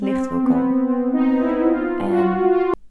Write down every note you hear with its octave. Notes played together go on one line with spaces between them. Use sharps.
C4
B3
C4
D#4
E4
F4
F#4
F4